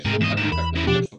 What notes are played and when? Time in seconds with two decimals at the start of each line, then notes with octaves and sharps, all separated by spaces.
0.05 G#2 C3 A#4
0.21 E2 D#5 E7
0.37 D2 D#3 E7
0.53 E2 B5
0.76 C#3 E4
0.87 B2 F3 D4 G4